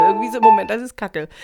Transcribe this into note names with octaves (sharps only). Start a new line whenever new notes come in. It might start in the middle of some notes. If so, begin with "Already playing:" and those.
Already playing: E4 A4 A5
A5